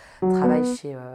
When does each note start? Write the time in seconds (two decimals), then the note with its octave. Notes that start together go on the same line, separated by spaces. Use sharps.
0.22 F#3
0.44 B3